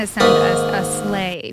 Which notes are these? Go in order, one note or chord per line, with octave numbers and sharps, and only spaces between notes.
G#2 D#3 A#3 B4 D#6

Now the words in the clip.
to send us a sleigh